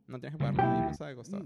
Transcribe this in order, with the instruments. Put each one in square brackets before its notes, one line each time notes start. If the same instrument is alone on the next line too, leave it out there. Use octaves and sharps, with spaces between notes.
[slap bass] F#1 C#3 G3
[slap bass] B1 C3 A#3 [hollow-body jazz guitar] E4 G4
[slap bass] D2